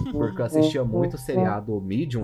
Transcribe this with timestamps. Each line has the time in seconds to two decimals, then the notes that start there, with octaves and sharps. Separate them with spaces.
0.13 D3
0.53 D#3
0.93 F3
1.35 F#3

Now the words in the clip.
Porque eu assistia muito o seriado Medium.